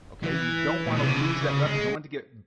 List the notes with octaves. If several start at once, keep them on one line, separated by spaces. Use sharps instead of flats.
E3
A#2
C3
C#3
E3
C#3
G#3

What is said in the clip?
Okay, you don't want to lose that weapon. You don't want to get